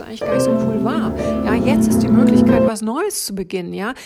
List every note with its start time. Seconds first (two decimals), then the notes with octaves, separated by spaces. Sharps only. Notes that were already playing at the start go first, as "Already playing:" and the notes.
0.21 D5
0.32 C3 C5
0.46 A3
0.61 C2
0.75 C3
0.90 A3
1.04 D2
1.19 A2 D5
1.33 C4
1.47 B1
1.62 A2
1.76 B1
1.90 B1
2.06 A2
2.20 B3
2.34 B1
2.48 A2 C5